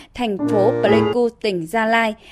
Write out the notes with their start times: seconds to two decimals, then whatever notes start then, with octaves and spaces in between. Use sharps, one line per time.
0.39 A#2 D4
0.87 A2 G#4 B6 F7